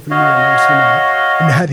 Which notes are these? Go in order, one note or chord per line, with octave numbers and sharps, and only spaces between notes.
F#4 C#5 D#5 F5